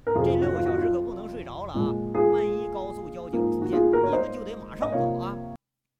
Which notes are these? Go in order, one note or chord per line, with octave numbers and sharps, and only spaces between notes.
A#4
F2 C3 F#3 F4 G#4
F4
F#4
F4
F#4
F4
A#2 F3 G#3
F4 G#4
G#2 F3 A#3
F#4
F4 G#4
F#4 A#4
C#5
C5 D#5
D#5
C3 F3 A#3 C#5 F5